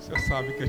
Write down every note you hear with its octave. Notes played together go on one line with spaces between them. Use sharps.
B6